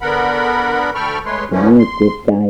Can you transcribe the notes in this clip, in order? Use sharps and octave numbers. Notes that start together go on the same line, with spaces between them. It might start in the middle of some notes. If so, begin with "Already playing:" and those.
D3 B3 A#4 F#5 B5
D2 A4 G5 B5 C#6 F6
G#3 A3 B4 C#5 C6
D3 E3 F3 A3 C#4
C6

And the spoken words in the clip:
ทีนี้จิตใจ